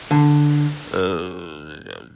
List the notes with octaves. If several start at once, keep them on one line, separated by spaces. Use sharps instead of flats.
D3